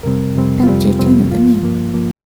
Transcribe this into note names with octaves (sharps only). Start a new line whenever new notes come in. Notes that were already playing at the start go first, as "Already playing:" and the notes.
F2 C3 G3 C4 A#4
F2 C3 G3 C4
F4
F2 C3 G3 C4 G4
F2 C3 G3 C4
G2 F3 A#3 F4
G2 F3 A#3
F3 A#3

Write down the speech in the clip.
当着张勇的面，